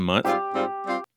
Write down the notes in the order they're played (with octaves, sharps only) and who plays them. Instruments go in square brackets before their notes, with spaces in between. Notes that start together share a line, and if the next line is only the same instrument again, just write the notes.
[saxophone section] G#2 G3 C4 F4 [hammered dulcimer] G4
[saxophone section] G#2 G3 C4 F4
G3 C4 F4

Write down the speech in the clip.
month